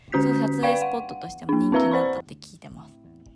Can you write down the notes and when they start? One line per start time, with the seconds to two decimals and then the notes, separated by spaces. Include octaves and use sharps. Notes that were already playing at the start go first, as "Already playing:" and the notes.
0.12 D3 C#4 F#4 G6 B6
0.63 B4 D5 F5 G5 C#6
0.82 F#5
1.49 A#3 D4
1.72 C4 E4 B4 E5 A#5 E6
1.91 C5 D5 B5 C#6